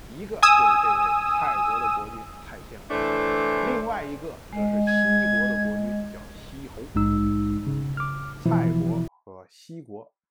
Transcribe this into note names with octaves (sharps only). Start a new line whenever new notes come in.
G#5 D#6 E6
A2 E3 A3 D4 C5
G#3 D#5
G#6
A#1 G#2 G#3 D#4 E6
C#3
D6 F6
B2 E3 F3 E4